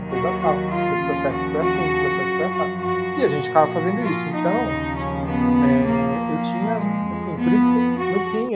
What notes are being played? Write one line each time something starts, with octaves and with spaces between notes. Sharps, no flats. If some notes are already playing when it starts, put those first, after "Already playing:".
Already playing: D#2 D#3 F#3
F#4
F#4
F4
D#2 C#3 F3
F#4
F#4
F#2 F3
F#4
F#4
A#2 F3
F4
D#4
D#2 C#3 F3
C#4
B3
A#2 F3 A#3
G#3
F2 F3
B3
F#4